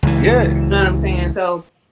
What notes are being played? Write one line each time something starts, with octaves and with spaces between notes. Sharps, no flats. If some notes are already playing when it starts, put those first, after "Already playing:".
C#2 E3